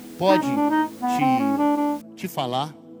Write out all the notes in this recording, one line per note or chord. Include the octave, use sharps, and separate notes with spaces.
D#4
C#4
D4
D#4
B3
C4
C#4
D4
D4